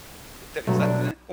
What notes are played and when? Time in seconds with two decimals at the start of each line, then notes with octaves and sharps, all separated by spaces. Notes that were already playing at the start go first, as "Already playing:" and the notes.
0.67 B1 G2 F#3 A3
0.81 D4